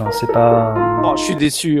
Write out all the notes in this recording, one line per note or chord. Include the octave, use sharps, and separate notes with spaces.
A#4
A4
A4
F4
D#4